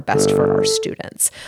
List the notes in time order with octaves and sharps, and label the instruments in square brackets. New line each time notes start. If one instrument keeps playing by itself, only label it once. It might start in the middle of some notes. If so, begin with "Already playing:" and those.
[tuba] G1 [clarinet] A4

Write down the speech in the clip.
best for our students.